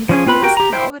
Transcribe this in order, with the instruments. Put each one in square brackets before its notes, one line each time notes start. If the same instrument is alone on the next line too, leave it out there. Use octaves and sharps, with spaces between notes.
[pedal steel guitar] F3 C#4 G#4
C4 F4 B4 B5
F#4 G4 A#4 G5
G4 A#5
E4 C5 G5